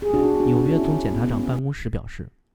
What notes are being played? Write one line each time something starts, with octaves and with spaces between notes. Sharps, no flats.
G#4
B2 D4 F#4
D4 F#4
B2 D4
C#4 E4
B2
B3
A3 C#4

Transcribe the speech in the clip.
纽约总检察长办公室表示，